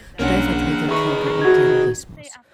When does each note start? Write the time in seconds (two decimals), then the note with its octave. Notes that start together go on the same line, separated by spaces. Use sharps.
0.19 B1 A#3 C#4 D4 A#4 F#5
0.89 D#3 D#4 G#4 B4 E5 C#6
1.42 F#4 G#6